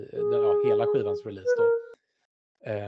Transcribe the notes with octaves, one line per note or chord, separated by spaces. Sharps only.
G#4
B4
A#4